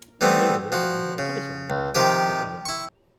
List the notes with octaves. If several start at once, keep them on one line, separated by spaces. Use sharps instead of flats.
E3 G3 A3 B3 C4
F3 F#4
C#3
C#2
C3 D#3 F3 G4 G5
E4 C#6